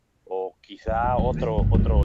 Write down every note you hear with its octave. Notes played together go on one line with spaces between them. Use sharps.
F#3
F#2
D#3
G1
E3
C2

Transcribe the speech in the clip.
o quizá otro, otro